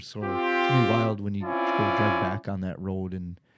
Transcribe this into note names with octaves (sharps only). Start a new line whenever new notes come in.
C4 F4 G4
C4 C#4 E4 F4 D5 G#5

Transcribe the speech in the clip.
So it's gonna be wild when you go drive back on that road and